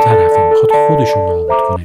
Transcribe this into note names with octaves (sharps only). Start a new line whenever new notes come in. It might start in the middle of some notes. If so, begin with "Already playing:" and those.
Already playing: A4 D5 A5
A4
D5 A5
A4
D5 A5
A4
D5 A5
A4
C5 E5 A#5 D6